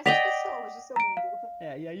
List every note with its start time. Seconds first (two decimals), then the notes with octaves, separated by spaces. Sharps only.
0.06 D5 D#5 F#5 G5 B6 F7
0.96 A#5 D7
1.17 F5